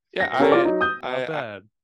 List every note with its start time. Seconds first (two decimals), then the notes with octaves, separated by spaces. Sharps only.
0.20 A#6
0.39 C#4 G4 A4 A#4
0.52 F4 D5
0.65 F#3 D#4
0.81 D#6 G6